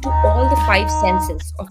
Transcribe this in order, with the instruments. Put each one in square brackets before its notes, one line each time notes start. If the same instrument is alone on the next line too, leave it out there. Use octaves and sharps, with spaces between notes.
[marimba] D#2 [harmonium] D#4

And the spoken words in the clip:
to all the five senses of